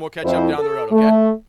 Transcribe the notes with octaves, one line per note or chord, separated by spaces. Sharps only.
F2 E4 C5
A4
A3